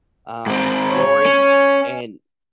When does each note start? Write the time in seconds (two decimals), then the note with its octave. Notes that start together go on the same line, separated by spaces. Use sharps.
0.46 G#2 C4
0.92 C#5
1.26 C#4